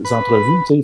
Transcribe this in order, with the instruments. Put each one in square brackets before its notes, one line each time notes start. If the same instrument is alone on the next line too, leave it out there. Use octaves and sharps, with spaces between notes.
[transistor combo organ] B4